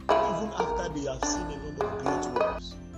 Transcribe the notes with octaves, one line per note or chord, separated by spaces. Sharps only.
G#3 E4 F4
A#4
D4
G#3
F#3 D4
B4 D#5